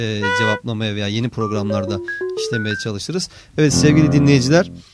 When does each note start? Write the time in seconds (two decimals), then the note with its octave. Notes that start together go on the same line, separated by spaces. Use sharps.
0.23 B4
1.41 D6
1.55 G4
1.70 C#5
1.87 F4
2.08 G#6
2.21 F#4
2.37 A4
2.53 F#6
2.71 G6
3.69 F1 F2